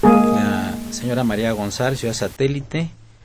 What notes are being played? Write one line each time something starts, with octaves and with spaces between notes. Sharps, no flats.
G#3 A#3 G#4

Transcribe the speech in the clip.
la señora María González, ciudad satélite.